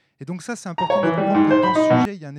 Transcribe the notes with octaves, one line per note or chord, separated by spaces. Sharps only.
A#5
C#5
E3
G3
G#2
C5
B5
D#4
B2